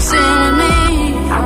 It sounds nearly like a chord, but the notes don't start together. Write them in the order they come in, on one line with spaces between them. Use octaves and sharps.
E6 B6 F#6